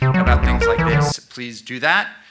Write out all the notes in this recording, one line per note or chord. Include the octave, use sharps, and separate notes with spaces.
C3
F#3
D2
B1
A#4
E3
D3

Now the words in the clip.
about things like this, please do that.